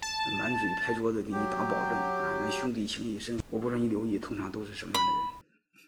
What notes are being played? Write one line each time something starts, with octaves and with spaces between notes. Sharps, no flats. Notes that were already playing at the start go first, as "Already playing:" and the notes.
A5
F#3 G4
B5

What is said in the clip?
满嘴拍桌子给你打保证啊，咱兄弟情谊深。我不让你留意，通常都是什么样的人？